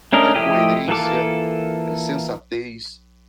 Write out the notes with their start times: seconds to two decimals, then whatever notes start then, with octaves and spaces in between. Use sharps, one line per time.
0.13 A3 C#4 D4 A#4 D#5
0.35 F3 A3 E4 G4 D#5
0.88 E3 A#3 F4 A4 D6